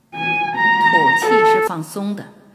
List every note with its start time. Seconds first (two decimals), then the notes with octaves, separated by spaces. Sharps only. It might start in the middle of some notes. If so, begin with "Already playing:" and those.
0.15 G#5
0.56 A#5
1.26 A4